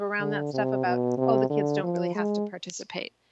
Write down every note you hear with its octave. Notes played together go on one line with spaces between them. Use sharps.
D3
C3
B2
C3
D3
F3
G#3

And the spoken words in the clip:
around that stuff about oh the kids don't really have to participate.